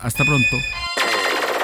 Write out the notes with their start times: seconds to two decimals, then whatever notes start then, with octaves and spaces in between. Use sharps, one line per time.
0.16 A6 D#7
0.75 F5 C6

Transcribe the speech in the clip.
Hasta pronto.